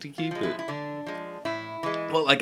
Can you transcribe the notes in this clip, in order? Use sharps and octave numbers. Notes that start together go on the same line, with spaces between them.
F4
F3 G#3
E4
E4
D3 D4
F3 G#3
A2 E4
E3 G#3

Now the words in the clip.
to keep it. Well, like